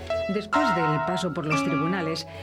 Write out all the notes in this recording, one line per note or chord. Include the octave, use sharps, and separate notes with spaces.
E5
E5 F#5 A#5 C6 E6 F6
C#4 D6 D7 E7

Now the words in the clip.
Después del paso por los tribunales,